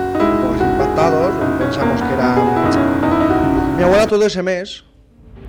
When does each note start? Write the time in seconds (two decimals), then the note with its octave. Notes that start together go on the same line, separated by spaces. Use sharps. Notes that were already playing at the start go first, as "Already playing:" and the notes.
Already playing: F#1 F#4
0.15 D#4
0.20 G#3 E4
0.60 F#1 F#4
0.80 G#4
1.00 F#1 F#4
1.20 E4
1.41 F#1 D#4
1.61 C#4
1.81 E2 A#3
2.01 B3
2.22 B2 B3
2.37 G#4
2.46 F#4
2.56 E4
2.63 F#1 D#4
2.76 C#4
3.02 E2 D#4
3.11 E4
3.20 D#4
3.30 F#4
3.43 C#3
3.57 F#4
3.83 E2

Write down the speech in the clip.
un poco impactados, pensamos que era mi abuela todo ese mes